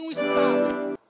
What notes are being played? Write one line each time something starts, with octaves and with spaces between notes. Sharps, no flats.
E3 G3 B3 D4 D5